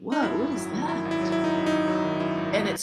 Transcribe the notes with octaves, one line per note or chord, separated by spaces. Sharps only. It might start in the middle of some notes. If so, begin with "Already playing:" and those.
D#4
F#2 E4
G#1
F#3
D#3
F#2 E4
G#1
E4
F#3
E4
D#3
D#4
F#2
G#1 D#4
F#3
D#3
F#2 E4
G#1
F#3